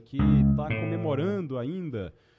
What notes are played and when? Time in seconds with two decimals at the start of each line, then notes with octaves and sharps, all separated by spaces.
0.19 C#2
0.70 A2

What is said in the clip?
que está comemorando ainda.